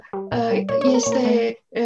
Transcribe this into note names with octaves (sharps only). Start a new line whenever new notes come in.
G3
A#2
G3
A#2 C#5
C#5
A3
A#4
A#2 C#5
A#4
A3